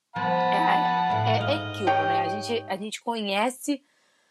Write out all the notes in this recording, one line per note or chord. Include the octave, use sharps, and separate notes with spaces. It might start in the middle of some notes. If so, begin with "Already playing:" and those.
F3 F#5 A5 B5
A2 E4
G#2 D#5 F5
G4 C#5 G5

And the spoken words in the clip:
é, é, é aquilo, né? A gente, a gente conhece,